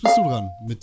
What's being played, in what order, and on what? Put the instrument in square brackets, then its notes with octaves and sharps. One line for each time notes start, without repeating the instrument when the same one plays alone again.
[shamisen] F5